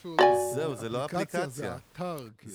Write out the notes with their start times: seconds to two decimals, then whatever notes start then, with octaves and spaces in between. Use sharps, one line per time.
0.19 F#4 D5 G#5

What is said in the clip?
זהו, זה לא זה אפליקציה. האתר, כאילו.